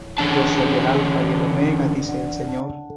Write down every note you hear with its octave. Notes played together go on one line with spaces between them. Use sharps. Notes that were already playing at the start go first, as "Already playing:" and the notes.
D3 E3 C#4 D4 A5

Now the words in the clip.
Yo soy el Alfa y el Omega, dice el Señor,